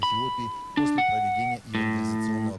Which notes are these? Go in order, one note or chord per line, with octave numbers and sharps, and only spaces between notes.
B5
D4
F#5
A2